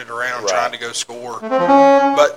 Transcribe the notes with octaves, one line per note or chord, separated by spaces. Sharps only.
A3
C4
F3
C#4